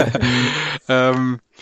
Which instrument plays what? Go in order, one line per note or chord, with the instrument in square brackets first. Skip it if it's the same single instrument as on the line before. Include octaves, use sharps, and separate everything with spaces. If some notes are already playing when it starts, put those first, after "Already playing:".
[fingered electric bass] B2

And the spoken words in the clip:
ähm,